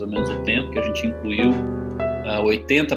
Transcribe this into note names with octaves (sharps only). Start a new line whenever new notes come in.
C3 G3 C4 B4
D5
B2 G3 B3
E5